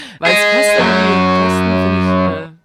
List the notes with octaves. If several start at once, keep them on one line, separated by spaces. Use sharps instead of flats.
G#4 D#5
F#2 F#3